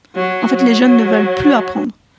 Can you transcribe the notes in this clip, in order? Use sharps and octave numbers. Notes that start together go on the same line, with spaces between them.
F#3
F#3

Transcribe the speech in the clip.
en fait, les jeunes ne veulent plus apprendre.